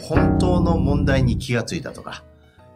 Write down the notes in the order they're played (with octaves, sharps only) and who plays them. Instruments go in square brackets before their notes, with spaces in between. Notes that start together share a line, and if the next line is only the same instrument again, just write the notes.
[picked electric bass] D1 A#1 F#2 D#3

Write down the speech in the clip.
本当の問題に気がついたとか、